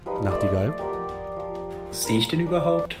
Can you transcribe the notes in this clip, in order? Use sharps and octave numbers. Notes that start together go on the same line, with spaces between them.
F3 G3 D#4 B4
A3 C5 D5 D#5
G4 A#4 C5 F#5
F3
A#4 B5
D4 D5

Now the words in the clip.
Nachtigall. Sehe ich den überhaupt?